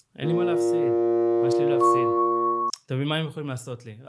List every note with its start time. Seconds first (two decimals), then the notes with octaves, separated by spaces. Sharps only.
0.23 A#2
1.81 C#6